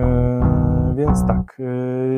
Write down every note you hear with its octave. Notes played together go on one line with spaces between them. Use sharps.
E1
E1 C2 G2 D#3
D1 B1 F#3